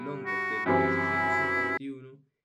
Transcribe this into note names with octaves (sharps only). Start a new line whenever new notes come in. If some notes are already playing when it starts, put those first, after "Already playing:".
Already playing: G2
F#4
F#2 E3 G3 C4 E4